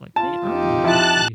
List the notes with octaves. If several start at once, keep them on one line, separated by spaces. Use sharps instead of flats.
F4 A5
F2 D#4 G4
F3 E4 A5 F#6